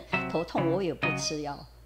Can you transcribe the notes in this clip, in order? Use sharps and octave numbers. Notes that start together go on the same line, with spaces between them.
C3 F#3 E5
C#3 E3
C#3 F#3 D#5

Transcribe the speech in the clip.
头痛，我也不吃药。